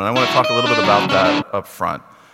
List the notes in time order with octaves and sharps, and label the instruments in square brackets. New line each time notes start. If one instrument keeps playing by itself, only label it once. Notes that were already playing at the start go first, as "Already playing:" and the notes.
[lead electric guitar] E4 F#4
D#5
D4
C#3 F#3
C3 C#4
A2 D3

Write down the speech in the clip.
And I want to talk a little bit about that up front.